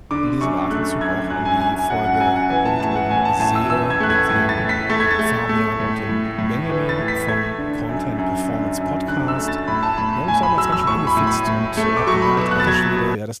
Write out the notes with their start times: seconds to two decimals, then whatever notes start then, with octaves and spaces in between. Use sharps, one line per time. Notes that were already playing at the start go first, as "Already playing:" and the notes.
0.11 D3 D6
0.41 F#2 C#6
0.70 A3 F#6
1.01 F#2 G#6
1.30 F#2 F#6
1.45 G#5
1.60 F#2 G#5
1.79 G#5
1.90 F#2 F#5
2.05 F#5
2.20 F#2 G#5
2.36 F#5
2.50 E3 G#5
2.65 A5
2.80 A2 A5
2.95 F#5
3.10 A2 G#5
3.25 A5
3.40 A2 A5
3.55 E6
3.70 E3 E6
3.90 G#6
4.00 A3 F#6
4.10 G#6
4.29 A2 G#6
4.49 A6
4.59 A2
4.69 B6
4.90 A3 A6
5.00 G#6
5.11 A6
5.19 A3
5.49 A3
5.80 A2
6.09 A2
6.38 A2
6.69 E3
6.89 A6
6.98 A2
7.08 B6
7.28 A3 G#6
7.58 D3
7.89 F#2
8.18 F#2
8.48 D3
8.78 F#2
9.08 D3 F#6
9.28 E6
9.38 A3
9.48 A6
9.68 A2 B5
9.83 A5
9.98 A2 B5
10.13 B5
10.27 A2 G#5
10.43 B5
10.57 F#3 E6
10.72 E6
10.87 A2 C#6
11.07 B5
11.17 A2
11.27 B5
11.47 A2
11.77 A3
11.97 D6
12.07 F#3 C#6
12.22 B5
12.37 B2
12.51 F#6
12.60 A6
12.67 F#3 G#6
12.96 B2